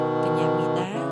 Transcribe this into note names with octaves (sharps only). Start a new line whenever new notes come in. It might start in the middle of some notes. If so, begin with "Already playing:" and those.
Already playing: B2 D#3
C#3 E3